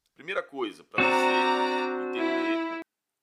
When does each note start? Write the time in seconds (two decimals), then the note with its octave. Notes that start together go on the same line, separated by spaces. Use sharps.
0.98 C4 D4 F#4 D5 A#5
2.17 E4